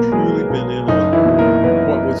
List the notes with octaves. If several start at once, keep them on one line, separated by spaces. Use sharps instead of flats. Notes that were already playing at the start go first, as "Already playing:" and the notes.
Already playing: B1 A#3 B3 A#4 B4
F#3 G#3 G#4
B1
F#1 D#4
E3 E4
B2
A#3 A#4
F#1 B3 B4